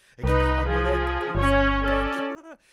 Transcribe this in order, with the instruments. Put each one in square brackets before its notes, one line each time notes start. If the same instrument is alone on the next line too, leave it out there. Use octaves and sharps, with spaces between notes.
[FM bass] C2 [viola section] D#4 B4
[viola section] F3 G#4
[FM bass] G1 [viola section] C#4 C#5
[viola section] C#4 A4 D5